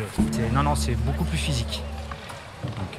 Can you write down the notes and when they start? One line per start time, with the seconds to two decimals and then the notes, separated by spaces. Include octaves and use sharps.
0.18 D2 F4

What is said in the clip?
euh, non, non, c'est beaucoup plus physique. Donc